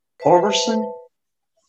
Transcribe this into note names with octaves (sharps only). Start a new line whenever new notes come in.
B4 C5 E5 A5